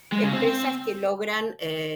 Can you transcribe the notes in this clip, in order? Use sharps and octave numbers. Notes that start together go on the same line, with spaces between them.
G#3
C#3
C4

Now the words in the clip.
empresas que logran